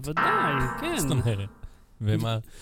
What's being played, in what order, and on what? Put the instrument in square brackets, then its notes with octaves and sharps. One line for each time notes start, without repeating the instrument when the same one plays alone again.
[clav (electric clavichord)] C3 E3 F3 G3 A3 A#3